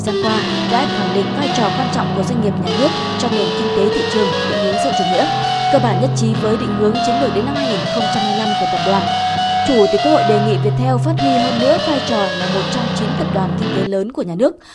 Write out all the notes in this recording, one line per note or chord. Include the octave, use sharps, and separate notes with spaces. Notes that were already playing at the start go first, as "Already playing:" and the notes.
Already playing: G#2 E3
G4
F#4
B2 G3 A#3 F4
E4
F#4
F#4
F4
G2 D#3 F#3 A#3 F#4
A4
G#2 D#3 F#3 G#4
A4
G2 D3 F#3 A#4
B4
C#5
D#5
F5
F#5
C3 E3 A3 G5
F#5
E2 B2 G#3
F5
C3 D#3 F#3 A#3 E5
D5
E5
F#5
G5
F#5
G2 E3 F5
F#5
F#5
E5
C3 E3 F5
G2 D3 F#3 A3 F5
D5
D#5
D5
C#5
F#2 D#3 G#3 C5
C3 E3 A3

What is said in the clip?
gian qua đã khẳng định vai trò quan trọng của doanh nghiệp nhà nước trong nền kinh tế thị trường định hướng xã chủ nghĩa, cơ bản nhất trí với định hướng chiến lược đến năm 2025 của tập đoàn. Chủ tịch Quốc hội đề nghị Viettel phát huy hơn nữa vai trò là một trong 9 tập đoàn kinh tế lớn của nhà nước,